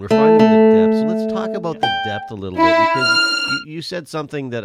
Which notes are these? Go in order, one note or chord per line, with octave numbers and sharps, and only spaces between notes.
A3
A3
G5
E4
F6